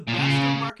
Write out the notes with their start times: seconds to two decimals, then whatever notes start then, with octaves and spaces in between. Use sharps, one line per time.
0.07 A#2
0.13 F3
0.18 C#3